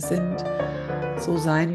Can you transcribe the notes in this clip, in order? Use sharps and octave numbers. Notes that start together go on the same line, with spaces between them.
D2 D5
D#5
D3 F3 D5
D5
D2 C#5
C5
D3 F3 B4
B4
D#2 A#4
A4
D#3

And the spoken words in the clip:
sind, so sein,